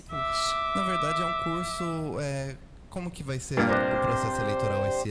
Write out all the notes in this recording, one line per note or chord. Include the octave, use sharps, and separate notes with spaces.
E5 D6
G2 A#2
C3 D4 C5 A#5